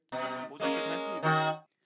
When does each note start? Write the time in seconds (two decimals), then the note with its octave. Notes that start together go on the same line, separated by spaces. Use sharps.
0.12 B2
0.60 G#3 A#3 C#4
1.23 D#3 F#4